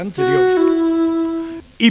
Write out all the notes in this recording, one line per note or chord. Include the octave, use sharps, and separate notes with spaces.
F#4
E4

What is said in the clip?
anterior, y